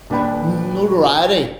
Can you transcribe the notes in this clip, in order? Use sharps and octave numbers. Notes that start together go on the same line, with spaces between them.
D#1 D4 B4 G5 B5